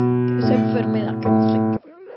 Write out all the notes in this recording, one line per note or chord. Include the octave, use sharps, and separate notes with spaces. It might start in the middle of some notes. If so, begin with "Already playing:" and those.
Already playing: B2
A2
A2